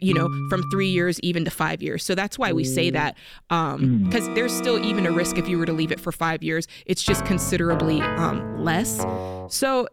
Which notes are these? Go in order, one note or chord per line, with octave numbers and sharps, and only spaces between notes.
C#3 D6
C3
F#3 B3 E4 A#4 D6 D#6
F#1 G#2 A3 C4 C#4 C#6
G#1 F#2 D3 D4 D#5
A2 A3 D#4 G#4 B4
F#2